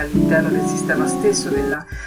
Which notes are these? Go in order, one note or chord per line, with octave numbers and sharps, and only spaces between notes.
D3 F3 G3 G#3 D4 E4
F#4
C4 C#4 F#4
C#4 G#4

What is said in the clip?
all'interno del sistema stesso della